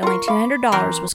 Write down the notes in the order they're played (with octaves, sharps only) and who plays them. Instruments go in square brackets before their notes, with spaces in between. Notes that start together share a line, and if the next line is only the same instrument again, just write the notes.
[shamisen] F4 A#4 [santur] A#5 C6 C#6
[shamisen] F5 [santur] B5 D6
[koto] E3 C4 A#4 [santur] C6